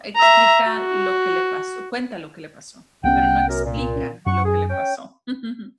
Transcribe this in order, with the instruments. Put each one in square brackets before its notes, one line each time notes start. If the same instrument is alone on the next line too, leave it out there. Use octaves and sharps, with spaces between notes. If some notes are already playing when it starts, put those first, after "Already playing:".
[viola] E5 A#5
F#4
[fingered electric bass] C2 B3 C#4 [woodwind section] F#5 G5
[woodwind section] F#2 A#4
A#2
[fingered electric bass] F#2 [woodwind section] F#5 C#6
[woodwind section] G#4
C#4 G5